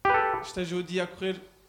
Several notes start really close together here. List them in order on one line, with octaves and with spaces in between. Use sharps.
G4 B4 A4